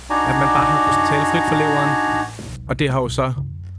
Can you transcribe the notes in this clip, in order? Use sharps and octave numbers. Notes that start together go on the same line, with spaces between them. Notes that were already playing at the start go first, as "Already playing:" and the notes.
D4 D#4 F#4 D5 G#5 A#5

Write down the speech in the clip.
at man bare har kunnet tale frit for leveren, og det har jo så